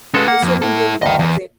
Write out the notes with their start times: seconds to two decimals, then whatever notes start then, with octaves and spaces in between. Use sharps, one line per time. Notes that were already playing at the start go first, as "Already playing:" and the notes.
0.14 G#3 C#4 F#4 A4 B4
0.28 A#3 F#5
0.43 F2
0.62 E4 A4
1.02 D2 G2 D#5 G5
1.19 E2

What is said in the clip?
e o Senhor me deu de presente.